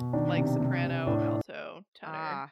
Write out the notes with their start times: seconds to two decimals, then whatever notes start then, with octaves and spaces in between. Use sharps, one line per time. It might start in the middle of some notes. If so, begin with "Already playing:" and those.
Already playing: B2
0.13 D#3 D4
0.37 C3
0.60 C3
0.84 C3
1.07 A2 D4